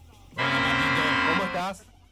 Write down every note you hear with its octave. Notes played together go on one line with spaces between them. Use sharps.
F#2 A#3 C4 C#4 C5 B5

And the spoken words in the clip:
Hola, patito. ¿Cómo estás?